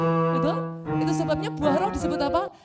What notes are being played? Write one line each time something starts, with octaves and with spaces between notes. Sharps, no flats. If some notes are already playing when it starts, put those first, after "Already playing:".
Already playing: E3
D#3
F#3
F3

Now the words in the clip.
Betul? Itu sebabnya buah roh disebut apa?